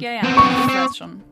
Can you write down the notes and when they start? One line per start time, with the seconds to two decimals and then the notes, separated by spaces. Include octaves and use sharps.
0.23 B3 C4
0.37 C#6
0.68 C4